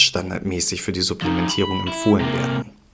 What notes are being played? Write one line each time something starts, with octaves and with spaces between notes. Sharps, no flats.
F3 D#4
B5
E4
C3 A#3